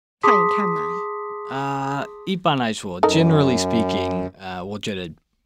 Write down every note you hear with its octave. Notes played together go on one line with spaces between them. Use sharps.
G#4 A5 C6 D6 D#6 B6
F#2 D#4 A4 A#4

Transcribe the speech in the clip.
看一看吗？啊一般来说，generally speaking，呃，我觉得